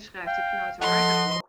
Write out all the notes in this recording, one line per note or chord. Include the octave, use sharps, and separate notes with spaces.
F5 G5
F3 A4 D#5 F#5 C6